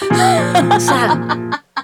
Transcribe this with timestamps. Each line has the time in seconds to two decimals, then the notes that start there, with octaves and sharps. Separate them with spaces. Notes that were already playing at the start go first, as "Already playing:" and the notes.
0.02 G4
0.10 A#2 G#4
0.37 F3
0.62 A#2
0.89 F3
1.14 A#2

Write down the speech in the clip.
o sea,